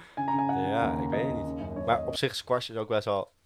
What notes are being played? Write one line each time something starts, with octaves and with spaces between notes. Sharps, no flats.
C#3 G#5
A#5
C#3
G#5
C#3 F#5
C#3
D#2
C#3
D#2 D#5
D#2
C#3
F#2
F#2 C#5
D#5